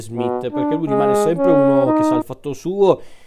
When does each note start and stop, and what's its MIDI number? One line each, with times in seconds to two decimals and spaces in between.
0.16 0.39 47
0.52 0.76 62
0.87 1.27 56
1.37 1.82 61
1.86 2.19 63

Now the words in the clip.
Smith, perché lui rimane sempre uno che sa il fatto suo,